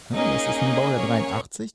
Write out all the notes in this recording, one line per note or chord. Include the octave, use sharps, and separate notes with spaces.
A#3 C#4 D#4 G#4 D#5
C#4 C#5